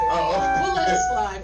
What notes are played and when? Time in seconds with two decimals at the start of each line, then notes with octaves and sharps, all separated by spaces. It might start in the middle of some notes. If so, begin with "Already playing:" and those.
Already playing: A5
0.31 C#4 E4 G4 G5
0.75 F#5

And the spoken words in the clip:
Oh, okay. We'll let it slide.